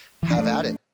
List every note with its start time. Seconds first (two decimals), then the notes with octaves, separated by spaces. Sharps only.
0.23 E3
0.31 D4
0.38 A3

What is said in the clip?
have at it.